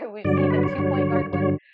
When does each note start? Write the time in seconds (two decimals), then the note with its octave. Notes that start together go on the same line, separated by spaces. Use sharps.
0.24 G2 D3 F#3 D5
0.37 C#5
0.50 B4
0.63 C#5
0.78 G2 D3 F#3
1.33 G2 D3 F#3 C#5